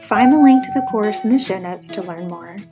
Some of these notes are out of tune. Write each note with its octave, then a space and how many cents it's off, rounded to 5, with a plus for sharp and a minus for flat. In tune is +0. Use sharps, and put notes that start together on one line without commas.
G5 -45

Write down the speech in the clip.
Find the link to the course in the show notes to learn more.